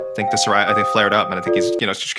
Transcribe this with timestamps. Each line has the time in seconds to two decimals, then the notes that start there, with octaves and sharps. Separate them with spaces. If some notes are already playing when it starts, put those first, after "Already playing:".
Already playing: G4 C5 D#5
0.21 G5
0.28 F5
0.67 G4 C5 D#6
1.46 F4 A4 D5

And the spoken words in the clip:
I think the psoriasis I think flared up, and I think he's you know just,